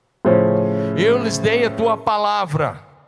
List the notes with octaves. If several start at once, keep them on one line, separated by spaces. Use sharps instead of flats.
A2 C#3 F3 C#4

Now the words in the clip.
Eu lhes dei a tua palavra,